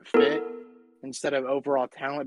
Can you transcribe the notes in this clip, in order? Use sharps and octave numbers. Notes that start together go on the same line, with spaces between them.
B3 E4 A4 A#4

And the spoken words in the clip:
at fit instead of overall talent